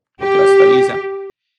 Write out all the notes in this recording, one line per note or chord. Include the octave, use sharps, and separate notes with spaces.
G4